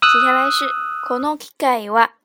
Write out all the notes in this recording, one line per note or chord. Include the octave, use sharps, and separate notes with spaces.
D#6 E6 F#6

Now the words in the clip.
接下来是この機械は。